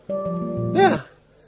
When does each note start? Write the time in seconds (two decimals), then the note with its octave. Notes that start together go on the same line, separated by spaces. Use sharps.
0.09 G3 D5
0.25 F3 D5
0.42 A#3
0.57 A#2
0.74 A3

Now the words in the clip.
Yeah.